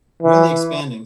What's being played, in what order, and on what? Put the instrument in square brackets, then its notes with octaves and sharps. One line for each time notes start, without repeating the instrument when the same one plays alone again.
[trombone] E3